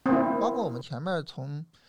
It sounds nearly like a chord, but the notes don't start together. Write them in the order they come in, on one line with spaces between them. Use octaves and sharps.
C4 A#3 E4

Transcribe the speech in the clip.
包括我们前面从